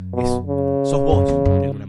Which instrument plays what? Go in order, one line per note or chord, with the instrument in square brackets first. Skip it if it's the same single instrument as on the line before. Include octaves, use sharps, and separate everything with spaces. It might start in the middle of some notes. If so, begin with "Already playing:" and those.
Already playing: [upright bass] F#2
[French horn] B2
C#3
[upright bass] F#2
E2
F#2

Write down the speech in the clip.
es sos vos de alguna Mm.